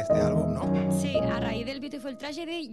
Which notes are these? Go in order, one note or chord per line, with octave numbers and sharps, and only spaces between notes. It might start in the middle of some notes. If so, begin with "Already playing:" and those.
Already playing: E5
E2 D#3 G#3 D#5
F#2 D#3 F#3 C#4
B1 A#2 G#3 C#4 D#5